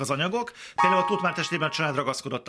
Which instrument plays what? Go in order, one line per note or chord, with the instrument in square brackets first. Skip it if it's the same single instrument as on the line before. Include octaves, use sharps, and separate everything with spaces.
[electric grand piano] G#5 A#5 C#6 D#6